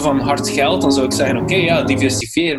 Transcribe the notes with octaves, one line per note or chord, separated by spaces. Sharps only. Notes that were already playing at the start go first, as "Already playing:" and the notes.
Already playing: D#2 C#4
A2
B1
G#3
C#3
F#2
G#4
G#3
A2
F#3
D#2
E1
B3
G#2